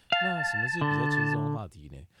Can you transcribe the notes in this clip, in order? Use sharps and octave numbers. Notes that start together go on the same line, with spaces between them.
F5 A5
D3